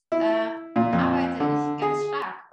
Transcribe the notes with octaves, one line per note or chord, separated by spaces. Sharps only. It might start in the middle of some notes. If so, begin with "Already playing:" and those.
E4
A#2
F2
D3
G#4